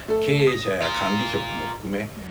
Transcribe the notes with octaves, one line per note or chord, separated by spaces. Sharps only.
A3 A4
D#6 A#6
F4 A#4